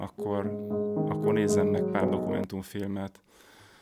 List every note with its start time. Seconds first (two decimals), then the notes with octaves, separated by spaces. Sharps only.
0.18 G#3
0.44 G#2
0.70 G#2
0.96 D#3
1.23 G#3
1.49 G#2
1.75 F#3
2.02 B1
2.28 A#3